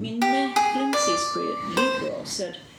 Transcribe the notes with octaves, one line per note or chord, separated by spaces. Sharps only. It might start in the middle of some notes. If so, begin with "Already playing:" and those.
G4
G#4
D5
C5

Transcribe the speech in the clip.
Mi ne pensis pri libro, sed